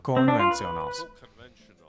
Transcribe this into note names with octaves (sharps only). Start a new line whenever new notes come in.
C4
D4
F4
B4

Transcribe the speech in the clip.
konvencionāls.